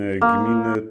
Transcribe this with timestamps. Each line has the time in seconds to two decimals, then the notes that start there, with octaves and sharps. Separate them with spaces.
0.21 A#3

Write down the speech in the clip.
gminy